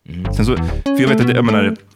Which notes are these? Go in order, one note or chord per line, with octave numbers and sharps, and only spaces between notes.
G1
E2
D1
C#4
A3
B2
A3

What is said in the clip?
Sen så, för jag vet att, det, jag menar,